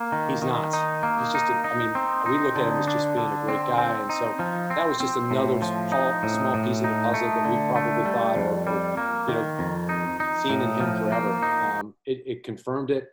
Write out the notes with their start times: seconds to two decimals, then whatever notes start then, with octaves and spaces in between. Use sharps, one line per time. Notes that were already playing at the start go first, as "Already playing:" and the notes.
Already playing: A#3
0.12 D#3
0.42 D#3
0.73 D#4
1.03 A#3
1.35 D#4
1.64 D#4
1.95 C4
2.26 D#4
2.56 D3
2.87 D4
3.18 D3
3.48 C4
3.78 C4
4.09 D#4
4.39 F3
4.70 C4
5.00 C4
5.31 A2
5.62 F3
5.92 D#4
6.23 A2
6.54 A2
6.84 D#4
7.14 A3
7.45 D3
7.76 A3
8.05 G3
8.36 F2
8.67 G3
8.97 A#3
9.29 D#3
9.59 F2
9.89 D#4
10.20 D#4
10.50 A2
10.80 F3
11.12 A#3
11.43 D#4